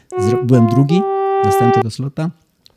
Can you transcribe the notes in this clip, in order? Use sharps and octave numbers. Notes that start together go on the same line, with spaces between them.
F#4
F4
G4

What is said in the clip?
Byłem drugi, dostałem tego slota